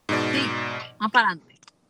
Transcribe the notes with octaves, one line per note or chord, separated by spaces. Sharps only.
G#2 B2 D5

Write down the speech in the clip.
Sí, vamos para adelante.